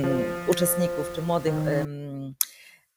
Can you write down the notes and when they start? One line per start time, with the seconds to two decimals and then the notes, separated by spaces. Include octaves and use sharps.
0.04 F3
1.47 D#3